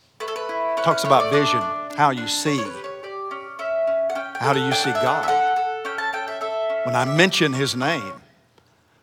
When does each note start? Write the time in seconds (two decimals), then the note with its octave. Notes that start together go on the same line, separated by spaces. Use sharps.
0.20 A3 B4
0.28 A4
0.36 B4
0.49 E4
0.77 C#4 B4
0.91 B4
1.04 A3 C#5
1.20 D5
1.33 D4 D5
1.61 D4
1.90 D4
2.17 D4
2.46 C#4 C#5
2.58 C#5
2.65 B4
2.74 G4
2.84 C#5
3.03 G4 D5
3.31 C#4
3.59 C#4 E5
3.87 C#4
4.10 F#5
4.15 C#4 G5
4.35 G5
4.44 A4
4.53 F#5
4.71 D4 G5
4.84 F#5
4.95 E5
5.00 A4
5.06 F#5
5.23 E5
5.28 A4 F#5
5.56 A4
5.85 C#4 G5
5.98 A5
6.13 A4 G5
6.28 E5
6.41 A4 E5
6.70 C#4
6.98 G4 D5
7.06 E5
7.16 D5
7.26 G4
7.54 C#4 C#5
7.82 C#4